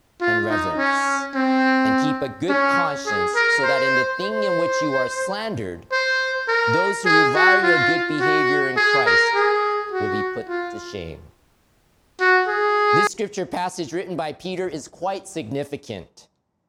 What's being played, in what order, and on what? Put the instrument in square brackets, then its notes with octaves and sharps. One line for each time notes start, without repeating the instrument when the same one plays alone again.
[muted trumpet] F4
D#4
C#4
C4
C#4
G#4
A#4
C5
C5
C5
A#4
G#4
F#4
F4
F#4
G#4
A#4
G#4
F#4
F4
F#4
G#4